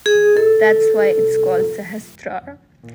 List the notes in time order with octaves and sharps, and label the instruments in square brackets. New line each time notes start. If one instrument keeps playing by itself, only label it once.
[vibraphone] G#4
A4